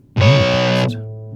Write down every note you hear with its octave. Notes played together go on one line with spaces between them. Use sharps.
B1 C#5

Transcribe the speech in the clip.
you're the ghost.